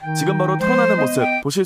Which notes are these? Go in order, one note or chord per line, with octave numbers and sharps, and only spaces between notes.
D#3 D#4 G5
F3 G#3 C5
B3 D#5
G5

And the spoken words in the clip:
지금 바로 토론하는 모습 보실